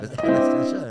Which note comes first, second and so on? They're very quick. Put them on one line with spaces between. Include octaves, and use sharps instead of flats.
D#5 E4 C4 D4